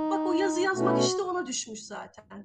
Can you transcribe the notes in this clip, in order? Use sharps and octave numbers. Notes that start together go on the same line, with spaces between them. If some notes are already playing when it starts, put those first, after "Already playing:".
Already playing: D#4
B2 A3 C#4 F#4
E4
F#4